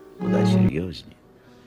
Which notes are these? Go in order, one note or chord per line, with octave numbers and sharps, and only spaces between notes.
A2 F#3 G#4